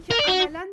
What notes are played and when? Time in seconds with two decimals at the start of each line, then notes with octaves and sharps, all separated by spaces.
0.11 A#4
0.19 D5
0.27 F#4